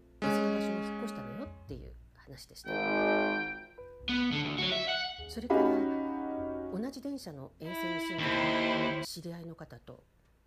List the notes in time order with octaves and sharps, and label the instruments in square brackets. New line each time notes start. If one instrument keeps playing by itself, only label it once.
[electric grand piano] G#3 C#4
[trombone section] G#1 [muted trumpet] G5
[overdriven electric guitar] B3
D3
D2
F#4 C#5
E5
F#5
[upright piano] C#4 D#4 F#4 G4 F5 B5
[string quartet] E4
[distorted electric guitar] D#2 [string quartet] E4 C5